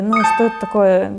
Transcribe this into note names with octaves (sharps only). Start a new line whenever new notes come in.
A5 D#6 G6 C#7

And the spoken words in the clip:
Ну, что это такое?